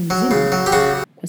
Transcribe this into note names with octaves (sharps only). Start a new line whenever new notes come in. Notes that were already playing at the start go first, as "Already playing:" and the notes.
F#3
C#3
F#3
G4
C#3 F#4